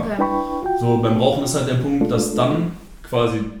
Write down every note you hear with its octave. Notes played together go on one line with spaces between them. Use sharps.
D4 E4 B4 G5 B5 C#6
F4 F#4 G5
G#3 A3 D4 F4 A4